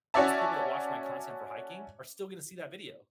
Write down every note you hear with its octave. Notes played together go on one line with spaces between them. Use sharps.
C#4 F#4 C#5 D5 E5 A5